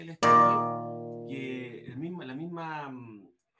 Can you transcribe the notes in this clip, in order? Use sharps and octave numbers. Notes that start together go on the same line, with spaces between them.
A#2 D#3 A#3 D5